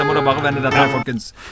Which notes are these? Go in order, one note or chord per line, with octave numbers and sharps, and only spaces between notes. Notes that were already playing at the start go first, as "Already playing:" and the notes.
Already playing: G#4
A#2
A#2
A#2
C#3 A4